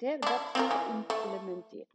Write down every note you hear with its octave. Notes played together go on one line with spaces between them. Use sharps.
D4 E4
C4 F4 A#4
E3
A3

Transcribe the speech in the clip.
Hè? Dat is geïmplementeerd.